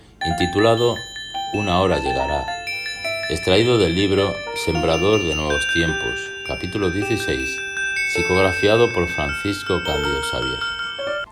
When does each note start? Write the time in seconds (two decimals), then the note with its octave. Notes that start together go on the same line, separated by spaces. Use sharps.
0.21 G5 A6
0.31 F5
0.39 G5 A6
0.59 A6
0.77 G7
0.96 A6
1.16 A6
1.34 G5 G7
1.54 E7
1.72 G7
1.91 A5 A6
2.06 G5 A6
2.19 A#5
2.29 A6
2.34 A5
2.48 F5 A6
2.67 D7
2.86 A6
3.04 E5 D7
3.23 A6
3.43 A6
3.62 G7
3.80 D7
3.99 A6
4.18 D5 A6
4.37 A6
4.47 A#4
4.56 D7
4.75 F4 F7
4.93 F7
5.13 F7
5.32 F7
5.50 G6
5.69 G6
5.88 G4 G6
6.08 G6
6.26 G6
6.46 D7
6.64 F7
6.82 G6
7.01 G4 E7
7.20 G6
7.40 E7
7.58 G6
7.77 G6
7.96 C#7
8.15 A4 E7
8.34 C#7
8.52 E7
8.72 E7
8.91 G6
9.10 G6
9.29 F6
9.47 F6
9.67 F6
9.85 A#4 G7
9.94 A4
10.04 A#4 F6
10.23 F6
10.42 F6
10.61 F6
10.79 F6
10.99 C#5 G7
11.07 D5